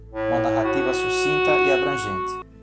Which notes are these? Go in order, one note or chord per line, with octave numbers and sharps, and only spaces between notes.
A2
F#4